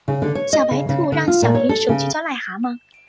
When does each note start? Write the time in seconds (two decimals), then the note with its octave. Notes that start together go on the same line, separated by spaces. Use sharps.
0.08 C#3
0.22 D3
0.35 C#5
0.53 D#5
0.71 C#3
0.89 C#3
1.12 D3
1.28 F4
1.42 A#2
1.55 C#5
1.69 A4
1.89 C#3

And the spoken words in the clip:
小白兔让小田鼠去叫癞蛤蟆，